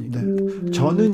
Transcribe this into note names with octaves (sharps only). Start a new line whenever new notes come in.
G3
F3